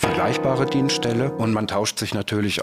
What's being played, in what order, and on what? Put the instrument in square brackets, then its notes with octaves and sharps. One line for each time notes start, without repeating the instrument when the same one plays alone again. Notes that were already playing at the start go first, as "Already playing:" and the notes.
[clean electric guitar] F#2 D#3 F3 B3